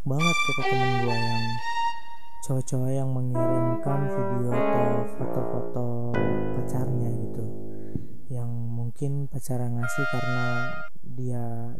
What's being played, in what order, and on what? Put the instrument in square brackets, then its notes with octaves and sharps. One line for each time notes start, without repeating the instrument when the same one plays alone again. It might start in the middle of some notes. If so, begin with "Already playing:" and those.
[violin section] D6
G4
A5
A#5
[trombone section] G#1 E4
G3
G#3 A3 C#4
A#1
[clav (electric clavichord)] G#1 B4
[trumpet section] D#5 F5 [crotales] F6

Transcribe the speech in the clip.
banget kata temen gue yang cowok-cowok yang mengirimkan video atau foto-foto pacarnya gitu. Yang mungkin pacarnya ngasih karena dia